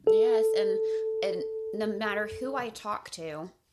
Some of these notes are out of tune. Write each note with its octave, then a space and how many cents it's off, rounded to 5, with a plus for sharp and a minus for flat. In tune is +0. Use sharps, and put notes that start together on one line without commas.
A4 +0